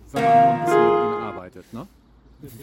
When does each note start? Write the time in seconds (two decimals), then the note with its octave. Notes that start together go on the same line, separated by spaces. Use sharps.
0.16 D#3 F3 A#3
0.67 F4 G#4